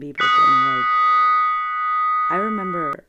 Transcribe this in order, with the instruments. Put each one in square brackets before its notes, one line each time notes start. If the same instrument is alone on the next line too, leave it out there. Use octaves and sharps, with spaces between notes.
[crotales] D#6 F#6 B6 C#7